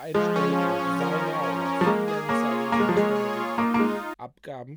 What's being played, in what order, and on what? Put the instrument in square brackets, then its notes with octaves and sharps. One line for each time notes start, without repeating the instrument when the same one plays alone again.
[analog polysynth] F3 [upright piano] G#3
[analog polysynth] C#4
F3
C#4
A#4
F3
C#4
C#4
[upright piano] F3
[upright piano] G#3 [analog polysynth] A#3
[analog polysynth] G#4
[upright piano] A#3 [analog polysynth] C#5
[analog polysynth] F4
[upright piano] A#3 [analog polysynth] G#4
[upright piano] G#3
F3
[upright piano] G#3 [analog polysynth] A#3
[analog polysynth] C#5
F4
[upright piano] A#3 [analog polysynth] D#4
[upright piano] A#3
[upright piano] G#3 [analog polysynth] D#4